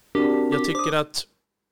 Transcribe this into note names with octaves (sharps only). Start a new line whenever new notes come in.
C4 D4 F#4 G4 A#4
G4
C5 D6 D#6